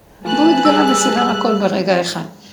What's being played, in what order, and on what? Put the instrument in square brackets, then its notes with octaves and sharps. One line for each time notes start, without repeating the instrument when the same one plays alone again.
[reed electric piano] A3 F4 [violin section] B4 A5 F#6 [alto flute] G#5
[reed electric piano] G3 G4 G#4 [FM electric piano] E6